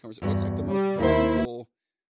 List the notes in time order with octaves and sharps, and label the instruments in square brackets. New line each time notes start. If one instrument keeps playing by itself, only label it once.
[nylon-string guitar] E2 G2 F#4
[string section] G3
[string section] D#2 E4 [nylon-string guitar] A#4 C5